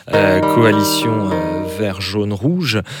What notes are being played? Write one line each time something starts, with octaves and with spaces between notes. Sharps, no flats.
D#3
G3
G3
G3
D#3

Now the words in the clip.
coalition vert-jaune-rouge.